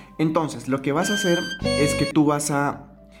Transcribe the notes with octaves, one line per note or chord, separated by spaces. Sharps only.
G6
G1 C#3 B3 C#5 C#7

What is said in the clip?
Entonces, lo que vas a hacer es que tú vas a